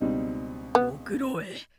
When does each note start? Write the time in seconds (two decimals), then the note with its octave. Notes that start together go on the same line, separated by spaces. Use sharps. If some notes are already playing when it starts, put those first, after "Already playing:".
Already playing: C#2 B2 G3 C4 D#4
0.75 B3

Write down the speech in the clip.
「六郎へ